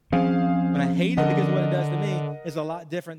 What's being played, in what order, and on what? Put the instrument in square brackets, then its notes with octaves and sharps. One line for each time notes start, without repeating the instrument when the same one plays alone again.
[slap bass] F3 C4 C#4 [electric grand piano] G#4 C5 F5
[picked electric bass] D3 [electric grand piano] A#4 D#5 F#5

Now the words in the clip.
When I hate it because of what it does to me is a lot different